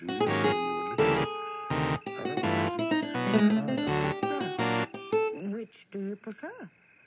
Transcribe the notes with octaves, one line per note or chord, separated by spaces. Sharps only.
F#4
G#4
G#2 D#3 F#3 A#3 C#4 G4
G#4
D2 C#3 E3 G3 A#3 A4
G#4
D2 C3 D#3
G4
F#4
F#4
G2 E3 A3 F4
E4
D#4
D4
B2 F#3 B3
G3
A3
G#3
A3
C4
D4
D2 D3 F#3 F#4
G4
G4
F#4
A#2 F#3 A#3 D4 F#4
G4
A4